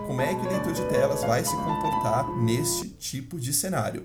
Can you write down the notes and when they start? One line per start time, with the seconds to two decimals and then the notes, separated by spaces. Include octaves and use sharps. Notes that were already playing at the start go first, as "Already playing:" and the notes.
Already playing: G#3 B5
0.18 B2 A5
0.45 C#5
0.53 D2 D5
0.77 B4
0.88 G#3
0.95 C#5
1.00 B4
1.23 C#2 F5
1.47 B5
1.58 C#2
1.69 A5
1.84 A5
1.93 C#2 B5
2.28 F3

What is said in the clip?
Como é que o leitor de telas vai se comportar neste tipo de cenário?